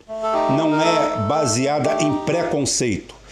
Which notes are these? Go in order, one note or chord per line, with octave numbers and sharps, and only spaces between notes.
A3
A4
D#4 G4
D#4
A#4
A3 A4
A3
A3
A3
A3 G4
D#4
D#4